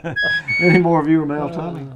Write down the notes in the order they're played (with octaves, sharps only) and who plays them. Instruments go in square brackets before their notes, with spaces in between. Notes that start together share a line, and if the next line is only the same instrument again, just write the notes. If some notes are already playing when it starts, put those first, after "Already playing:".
[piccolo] G#6
C#7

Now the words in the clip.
Any more viewer mail, Tommy?